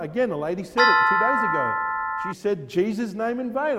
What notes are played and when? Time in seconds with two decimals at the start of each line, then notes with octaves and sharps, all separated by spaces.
0.78 A5 C6 E6 F6 A6 B6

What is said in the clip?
Again, a lady said it two days ago. She said, Jesus' name in vain.